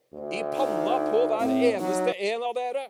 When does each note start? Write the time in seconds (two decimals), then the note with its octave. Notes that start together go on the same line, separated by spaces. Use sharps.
0.14 D2
0.58 D#4
1.40 A2 C4
1.79 F#3 D#4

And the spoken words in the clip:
i panna på hver eneste en av dere?'